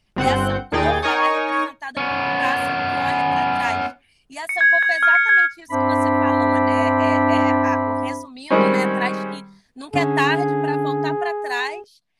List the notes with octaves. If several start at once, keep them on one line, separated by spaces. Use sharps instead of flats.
G1 C4 F#5 G6
D#2 A#2 D#4 G#4 G5 A6
D#4 A#4 C#5 G#5 C#6 D#6
B3 C#4
C#7
G#6
G#6
F6
C#7
G#6
G2 C4 D4 C5 E5 B5
D#3 G3 G#3 C4 C#4
D3 C#4 G#4